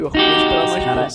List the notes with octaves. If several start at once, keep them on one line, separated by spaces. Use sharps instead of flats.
D#4 F#4 G4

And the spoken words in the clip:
E Orkut, pelo amor de Deus.